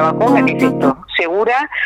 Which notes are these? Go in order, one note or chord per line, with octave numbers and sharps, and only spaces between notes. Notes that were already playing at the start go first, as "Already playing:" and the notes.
Already playing: C#3 F3 A#3 D#4
C#4
C4
C4
C4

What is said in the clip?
vacuna, que es esto, segura